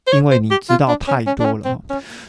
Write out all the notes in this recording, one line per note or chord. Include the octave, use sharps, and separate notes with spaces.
C5
C#5
C5
G4
F4
D4
C#4
C#4
D4
C#4
C4
C#4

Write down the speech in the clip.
因为你知道太多了哈。